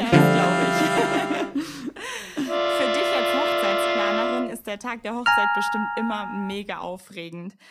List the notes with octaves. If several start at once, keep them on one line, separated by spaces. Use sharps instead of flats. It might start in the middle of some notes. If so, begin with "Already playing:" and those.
D3 F3 G3 E5 F5
F4 D5 E5
G#5 A#5 F6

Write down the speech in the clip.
Ja, das glaube ich. Für dich als Hochzeitsplanerin ist der Tag der Hochzeit bestimmt immer mega aufregend.